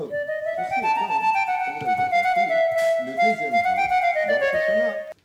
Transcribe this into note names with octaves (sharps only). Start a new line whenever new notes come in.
D5
D#5
E5
F#5
G5
A5
A#5
A5
A5
G5
F#5
F#5
F#5
F#5
F5
F#5
F5
E5
E5
F5
F5
F#5
G5
F#5
F5
D#5
D5
C#5
D#5